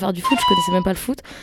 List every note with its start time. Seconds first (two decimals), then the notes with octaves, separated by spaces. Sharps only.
0.24 C6
0.29 A#5
0.35 F5
0.41 B5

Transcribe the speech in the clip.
faire du foot. Je connaissais même pas le foot.